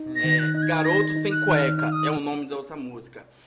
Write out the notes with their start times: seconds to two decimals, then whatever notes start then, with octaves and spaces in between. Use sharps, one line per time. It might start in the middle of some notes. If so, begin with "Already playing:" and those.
Already playing: D#4
0.16 A#6
0.24 D#3
0.39 F#6
0.54 D#4 F#6
0.62 G#6
0.78 G#6
0.85 D#4 A#6
1.16 D#4
1.32 F#6
1.47 D#3
1.55 F6
1.78 D#4 F6
1.92 D#6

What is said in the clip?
É, Garoto Sem Cueca é o nome da outra música.